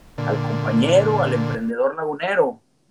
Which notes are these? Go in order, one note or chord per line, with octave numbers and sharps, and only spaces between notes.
A#2 D3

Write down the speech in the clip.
al compañero, al emprendedor lagunero.